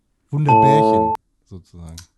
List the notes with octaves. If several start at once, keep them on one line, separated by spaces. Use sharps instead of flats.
A2 A5